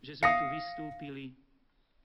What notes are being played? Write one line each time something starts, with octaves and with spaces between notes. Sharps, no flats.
F5 D#6 A#6 C#7